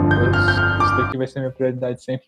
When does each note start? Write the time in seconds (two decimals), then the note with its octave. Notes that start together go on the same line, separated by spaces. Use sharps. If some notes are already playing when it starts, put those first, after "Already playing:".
Already playing: G1 F2 D3 F3
0.11 G6
0.33 F6
0.48 G6
0.57 F6
0.80 D6